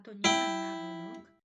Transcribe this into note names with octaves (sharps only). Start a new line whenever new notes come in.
E4 G5